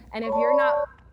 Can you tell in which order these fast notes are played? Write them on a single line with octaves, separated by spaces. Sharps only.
C#6 C#5 B5 A5 D5